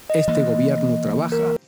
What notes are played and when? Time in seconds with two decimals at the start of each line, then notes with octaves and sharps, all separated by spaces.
0.10 D#5
0.28 E3 A#3
1.32 A#4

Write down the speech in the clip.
Este gobierno trabaja